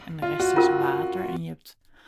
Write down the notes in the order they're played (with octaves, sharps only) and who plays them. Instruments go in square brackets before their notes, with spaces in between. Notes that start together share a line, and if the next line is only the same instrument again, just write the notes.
[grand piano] F4
F#4
[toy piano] C#4 F4 A#4